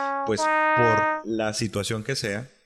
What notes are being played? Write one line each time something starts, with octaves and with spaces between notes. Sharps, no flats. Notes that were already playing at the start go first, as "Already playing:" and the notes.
Already playing: C#4
D#4